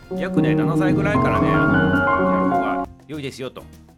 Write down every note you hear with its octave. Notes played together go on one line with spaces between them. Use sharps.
F#3
D#3
D#3
F#1
F#1 C6
C#6
D#3
F6
F#2
F#6
C#4 F6
C6
C#6
F#3
C6
C#4
F5